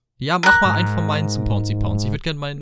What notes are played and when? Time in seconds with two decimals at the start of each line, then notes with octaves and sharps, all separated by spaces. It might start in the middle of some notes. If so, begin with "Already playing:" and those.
0.43 A#4 F#6
0.65 G#2